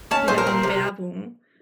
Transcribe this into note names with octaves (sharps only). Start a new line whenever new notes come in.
C#4 A5
A#2 C5
A#4
C4
C3